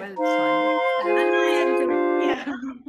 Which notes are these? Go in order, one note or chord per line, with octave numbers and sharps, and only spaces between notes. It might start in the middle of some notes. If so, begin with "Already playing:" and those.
D#4 C5 F5 C6
F4 G#4 C5 F5 G#5
D4 G4 C5 F5